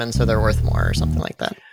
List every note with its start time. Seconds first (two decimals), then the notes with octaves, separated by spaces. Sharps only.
0.15 C2
0.32 D#1
0.97 D#2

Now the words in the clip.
And so they're worth more or something like that.